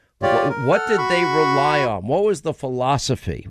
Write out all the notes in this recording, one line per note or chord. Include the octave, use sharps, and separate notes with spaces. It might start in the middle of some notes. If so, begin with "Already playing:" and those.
F4 G4 C#5 D5
A#4
A4 F#5 F6
F#4 B5 C#6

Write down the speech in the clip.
What, what did they rely on? What was the philosophy?